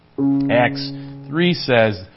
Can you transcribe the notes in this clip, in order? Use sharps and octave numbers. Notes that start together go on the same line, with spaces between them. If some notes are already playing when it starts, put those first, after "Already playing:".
C#3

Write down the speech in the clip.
Acts 3 says,